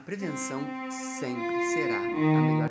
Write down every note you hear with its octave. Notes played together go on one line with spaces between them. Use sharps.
C4
C4
F4
D#3